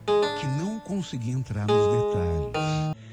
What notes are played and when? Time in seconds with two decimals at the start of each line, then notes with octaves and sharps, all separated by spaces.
0.08 G#3
0.23 D4
1.69 G#3
2.55 D#3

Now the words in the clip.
que não consegui entrar nos detalhes.